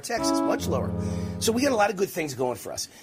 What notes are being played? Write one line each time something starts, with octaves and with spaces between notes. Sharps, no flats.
C#4 E4
F2 G#2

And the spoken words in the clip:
Texas, much lower. So we got a lot of good things going for us.